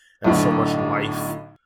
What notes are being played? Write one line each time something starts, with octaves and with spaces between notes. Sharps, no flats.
B1 A2 D3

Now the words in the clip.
and so much life